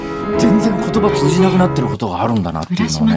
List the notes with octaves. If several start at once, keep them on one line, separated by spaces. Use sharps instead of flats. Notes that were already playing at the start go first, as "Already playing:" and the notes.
Already playing: C#2 C#3 E3
G#3
C#2 C#3 E3 A3
G#3
A3
A#3
A#3
C#2 C#3 E3 G#3
F#3
F3
E3
C#2 C#3 E3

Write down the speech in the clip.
全然言葉通じなくなってることがあるんだなっていうのをね。